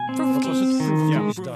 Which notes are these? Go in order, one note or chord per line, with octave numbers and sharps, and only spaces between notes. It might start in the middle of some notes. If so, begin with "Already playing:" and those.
Already playing: G#5
C4
C4
D#3
G#3